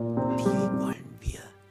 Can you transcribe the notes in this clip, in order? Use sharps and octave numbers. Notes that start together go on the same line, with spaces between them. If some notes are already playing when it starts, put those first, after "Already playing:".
Already playing: A#2
C3 C4
G3 G4
C3